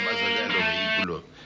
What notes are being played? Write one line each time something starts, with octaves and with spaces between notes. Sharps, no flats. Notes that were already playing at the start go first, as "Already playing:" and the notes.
Already playing: A#3
A#3
A3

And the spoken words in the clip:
más allá de los vehículos